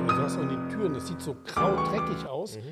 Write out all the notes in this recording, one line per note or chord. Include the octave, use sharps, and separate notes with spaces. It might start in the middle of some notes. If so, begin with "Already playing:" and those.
Already playing: F1 F2 C3 F3
D#6
D2 C#3 E3 G3 D6
C#6
D6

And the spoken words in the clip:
Mhm. Also hast du an den Türen, das sieht so grau dreckig aus.